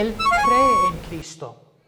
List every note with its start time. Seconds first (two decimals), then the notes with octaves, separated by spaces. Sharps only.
0.20 E6
0.26 C#6
0.32 F5
0.38 G#5
0.44 C#6